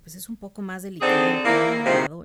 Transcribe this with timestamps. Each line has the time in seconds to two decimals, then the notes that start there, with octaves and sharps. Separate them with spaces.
1.01 D3 C4 D#4 G#4 C5 D5
1.44 A#3 E4
1.86 C3 D#3 F3 G#3 C4